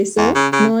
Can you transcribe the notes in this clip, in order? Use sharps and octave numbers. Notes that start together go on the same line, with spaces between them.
E2
C#3
C#3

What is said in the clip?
eso, ¿no?